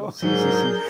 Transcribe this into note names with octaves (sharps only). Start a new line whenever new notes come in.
G#2 F#3 D4 G#4 A#4 G6